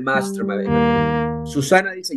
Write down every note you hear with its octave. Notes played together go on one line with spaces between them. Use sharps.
G3
G3
D#2 A#3
D#2